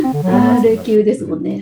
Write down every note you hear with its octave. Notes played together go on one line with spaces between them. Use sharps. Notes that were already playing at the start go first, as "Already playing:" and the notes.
C4
D3
F#3
B3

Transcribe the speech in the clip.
あれ級ですもんね。